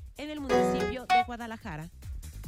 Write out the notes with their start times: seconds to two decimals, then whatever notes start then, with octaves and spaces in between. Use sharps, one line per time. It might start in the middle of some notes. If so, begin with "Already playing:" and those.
0.50 E2 B2 F#3 B3 G#4
0.80 G#4
1.10 F#4